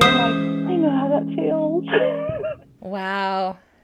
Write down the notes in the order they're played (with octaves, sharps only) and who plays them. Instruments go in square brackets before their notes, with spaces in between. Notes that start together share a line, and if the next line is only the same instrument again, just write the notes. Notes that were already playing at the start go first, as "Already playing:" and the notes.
[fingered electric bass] E3 G#3 C#4 [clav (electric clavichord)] C5 E5 [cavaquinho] D#6